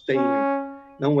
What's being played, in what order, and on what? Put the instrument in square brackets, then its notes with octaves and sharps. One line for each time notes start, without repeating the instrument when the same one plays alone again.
[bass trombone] C#4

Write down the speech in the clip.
tenho, não